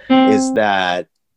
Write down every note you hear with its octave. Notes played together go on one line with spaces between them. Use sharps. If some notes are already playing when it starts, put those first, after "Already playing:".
C4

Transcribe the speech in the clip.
is that